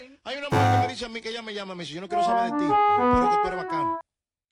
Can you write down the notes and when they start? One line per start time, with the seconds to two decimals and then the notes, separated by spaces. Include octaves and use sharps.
0.52 F2 G#2 F#5
2.11 F4
2.27 A#3
2.48 D4
2.69 G#4
2.98 B3
3.22 G#4
3.44 F#4
3.68 E4